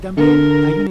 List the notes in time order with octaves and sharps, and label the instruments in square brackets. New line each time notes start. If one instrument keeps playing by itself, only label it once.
[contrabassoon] D3 [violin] A#4